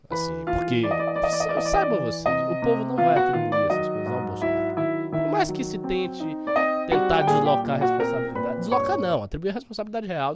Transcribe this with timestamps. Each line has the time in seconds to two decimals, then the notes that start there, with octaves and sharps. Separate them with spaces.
0.11 E3 B4 B5
0.47 E3 F4 F5
0.83 E3 D5
0.91 D#5
0.99 D5
1.07 D#5
1.15 D5
1.19 E3 D#5
1.33 D5
1.40 D#5
1.49 D5
1.54 E3 D#5
1.65 D5
1.74 D#5
1.81 D5
1.90 E3
2.26 C3 D#5
2.62 C3
2.97 B3 F4 F5
3.15 F#4 F#5
3.33 D#3 F4 F5
3.52 D5
3.70 F#3 D#5
4.06 G#2
4.41 F#3 E4 E5
4.77 D#3 E4 E5
5.12 D#3 E4 E5
5.49 F#3
5.84 C4
6.20 D#4
6.47 D5
6.56 C4 D#5
6.91 G3 F#4 F#5
7.21 G5
7.27 A#2 G#4 G#5
7.45 G4 G5
7.63 A#2
7.81 F#4 F#5
8.00 C4 A#4 A#5
8.35 A#2 B4 B5
8.71 G2 C#5 C#6